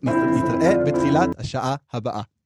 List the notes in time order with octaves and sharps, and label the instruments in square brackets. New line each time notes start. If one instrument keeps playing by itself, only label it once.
[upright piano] D3 C4 E4
F2
C4 E4
F2
D3 D4 F4
D3
C4 E4
F2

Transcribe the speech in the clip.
נת- נתראה בתחילת השעה הבאה.